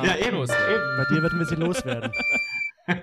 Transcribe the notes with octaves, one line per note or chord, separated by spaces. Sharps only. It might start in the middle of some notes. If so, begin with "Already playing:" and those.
D5 F6 A6
D7